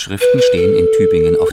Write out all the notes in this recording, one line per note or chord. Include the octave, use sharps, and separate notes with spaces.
B4
B4
A4